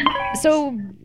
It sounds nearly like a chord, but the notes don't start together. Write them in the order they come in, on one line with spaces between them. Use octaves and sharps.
C6 B5 C#5 G5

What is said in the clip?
so